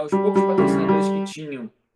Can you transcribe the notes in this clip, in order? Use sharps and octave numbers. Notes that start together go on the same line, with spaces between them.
G3
G3
D2 C#3 E3 G3
G3